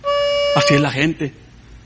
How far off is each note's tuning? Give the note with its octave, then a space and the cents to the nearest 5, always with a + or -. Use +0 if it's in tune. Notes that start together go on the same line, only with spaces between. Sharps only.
D5 -40